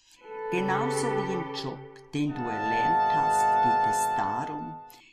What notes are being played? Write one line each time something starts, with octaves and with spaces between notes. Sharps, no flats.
A4 B4
C#3 G4
G#1 B2 D#5 F5 F#5 A5